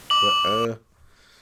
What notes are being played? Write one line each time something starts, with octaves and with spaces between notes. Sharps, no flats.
D6 F#7